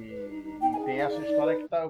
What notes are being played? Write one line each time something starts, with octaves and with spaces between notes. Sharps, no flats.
B4
D#4
D#4
D#4 G5
G#5
G#4
G5
D#4 F5
D#4 D5
D#4
B4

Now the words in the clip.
e tem essa história que está